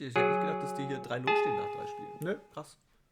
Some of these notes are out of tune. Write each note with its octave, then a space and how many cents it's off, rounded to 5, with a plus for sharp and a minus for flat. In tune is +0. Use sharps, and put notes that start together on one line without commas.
F#3 +0 G#4 +0
G#4 +0 A5 -35